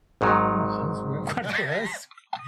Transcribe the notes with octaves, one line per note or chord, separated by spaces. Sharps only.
G#1 G#2 D#3 F#3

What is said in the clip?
é um ranço, é um quarto ranço.